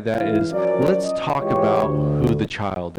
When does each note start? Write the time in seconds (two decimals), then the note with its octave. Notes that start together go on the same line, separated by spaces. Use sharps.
0.14 C#2 E3 E4 F5
0.50 F3 F#3 C#4 A#4 D5
1.03 D#5
1.38 E3 G#3 F4 G4 C#5
1.81 D2